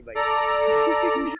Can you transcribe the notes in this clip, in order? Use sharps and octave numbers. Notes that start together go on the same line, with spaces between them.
A4 D5 A#5